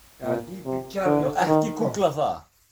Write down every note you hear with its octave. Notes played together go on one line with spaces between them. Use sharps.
A#2
C3
D3
D#3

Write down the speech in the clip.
Já, DP Challenge. já, ekki googla það